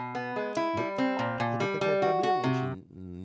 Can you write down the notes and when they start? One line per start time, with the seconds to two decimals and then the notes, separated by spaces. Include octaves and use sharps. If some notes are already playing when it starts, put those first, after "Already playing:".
Already playing: B2
0.15 B3
0.36 G#3
0.57 E4
0.77 G3
0.98 C4
1.19 A#2
1.40 A#2
1.60 G3
1.81 G3
2.02 F#4
2.23 F#4
2.44 C3